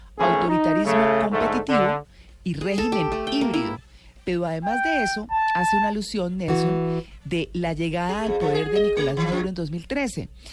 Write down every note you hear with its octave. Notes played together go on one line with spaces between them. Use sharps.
G#1 E3 A3 C#4 G#4
D#4
C#3 A3
G#2 D3 A3
D3
G#4
A4
G4
A3
G5
A#3
E4
G5
A5
E3 F#4
G#4
F2
F3
G#4
D#5
A3
D#3
F#2